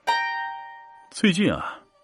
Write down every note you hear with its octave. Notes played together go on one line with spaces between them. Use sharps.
G5 A#5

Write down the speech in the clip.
最近啊，